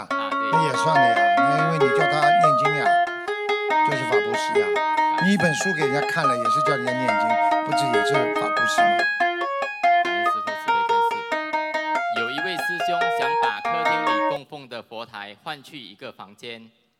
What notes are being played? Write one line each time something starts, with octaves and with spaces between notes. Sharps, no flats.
C#4
C#4
A#4
C#4
F4
F4
C#4
C#4
G#4
F4
F4
D#5
G#4
F4
F4
G#4
G#4
D#4
D#4
G#4
D#4
G#4
D#4
D#4
G#5
G#5
G#5
G#4
G#5
D#5
D#5
G#4
D#4
F5
D#4
D#4
F5
G#4
D#4
D#4
G#5
F4
G#5
F4
C#5
G#5
F4
F4
D#5
D#4
A#4
A#4
A#4
D#4
D#4
D#4
F5
F5
G#5
G#5
F5
A#4
G#5
G#5
A#3
D#4
C#5